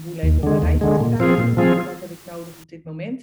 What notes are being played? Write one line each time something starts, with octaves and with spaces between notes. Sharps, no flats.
D#2
D3 G#3
D#2
D3 G#3
A#2
F3 C4 F4 G#4
A#2
F3 C4 F4 G#4